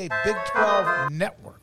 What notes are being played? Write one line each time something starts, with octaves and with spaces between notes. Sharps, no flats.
C5 E5 A5
C#5
A#3 C4 B4 C5
A3 D#5 D#6
F4 C5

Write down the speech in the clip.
a Big 12 network?